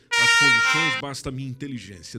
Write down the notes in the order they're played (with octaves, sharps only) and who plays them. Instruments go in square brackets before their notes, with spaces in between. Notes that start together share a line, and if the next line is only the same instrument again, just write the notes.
[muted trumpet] A#4
C4